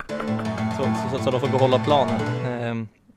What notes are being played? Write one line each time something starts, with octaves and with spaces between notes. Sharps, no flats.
D2 D3
A2
F#2
A2
F#2
A2
F#2
A2
B2
A2
B2
A2
A2
F#2
A2
D3
B2